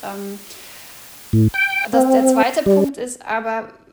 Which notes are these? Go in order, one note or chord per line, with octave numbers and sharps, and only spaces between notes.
A2
G5
C4
G3